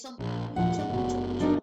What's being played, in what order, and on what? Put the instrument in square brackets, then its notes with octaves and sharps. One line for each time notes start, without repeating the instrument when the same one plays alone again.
[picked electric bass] A#1
[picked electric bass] D#1 A#1 F3 [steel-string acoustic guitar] F#5
[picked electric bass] G#2
F#1 B2
[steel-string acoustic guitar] D4 D#4 A#4